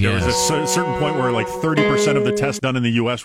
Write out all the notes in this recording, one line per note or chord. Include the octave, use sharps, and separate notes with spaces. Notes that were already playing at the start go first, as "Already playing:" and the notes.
F#3 B4
G#3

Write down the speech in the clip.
There was a certain point where like 30% of the tests done in the US